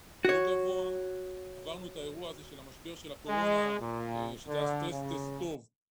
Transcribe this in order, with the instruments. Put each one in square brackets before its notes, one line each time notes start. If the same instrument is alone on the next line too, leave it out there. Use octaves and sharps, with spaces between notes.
[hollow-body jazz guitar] F#4 C#5
[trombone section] G#3
A#2
D3
C#3